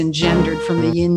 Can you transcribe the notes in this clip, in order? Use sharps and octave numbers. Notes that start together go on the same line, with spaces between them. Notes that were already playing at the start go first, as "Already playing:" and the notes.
C#2 C#3 E3 G#3 A#4
A#2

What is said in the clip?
engendered from the yin